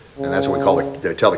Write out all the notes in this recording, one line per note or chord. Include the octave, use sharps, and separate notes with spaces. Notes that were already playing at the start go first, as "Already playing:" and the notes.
C#3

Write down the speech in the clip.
And that's what we call the, tell the